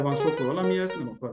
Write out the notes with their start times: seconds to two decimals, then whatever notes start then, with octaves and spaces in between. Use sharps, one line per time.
0.12 A#4
0.20 G#4
0.27 A#4
0.37 B4
0.63 A#4
0.90 A#4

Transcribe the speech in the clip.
van szokva valamihez, nem akar